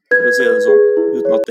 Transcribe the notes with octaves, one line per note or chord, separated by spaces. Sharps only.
B4 G#6
B4
G#4
E4
C#5